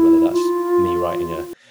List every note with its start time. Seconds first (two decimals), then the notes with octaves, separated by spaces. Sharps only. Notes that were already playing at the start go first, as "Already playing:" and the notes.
Already playing: E4
0.32 F4